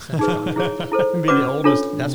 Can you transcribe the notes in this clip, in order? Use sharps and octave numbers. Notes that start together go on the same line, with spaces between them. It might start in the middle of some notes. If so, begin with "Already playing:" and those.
D#4 G#4 B4
E4 G#4 C#5
E4 A4 C5
C#4 F#4 B4 D5 D6
D4 F4 A4 C#5